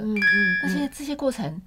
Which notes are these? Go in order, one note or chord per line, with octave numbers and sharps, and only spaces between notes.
D7
G#6
A6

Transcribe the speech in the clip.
嗯嗯，那些这些过程